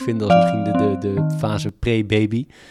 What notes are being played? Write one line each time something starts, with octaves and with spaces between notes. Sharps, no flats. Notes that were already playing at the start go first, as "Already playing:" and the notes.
Already playing: C4
F3 D5 F5
C4
D#3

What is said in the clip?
vinden als misschien de, de, de fase pre-baby.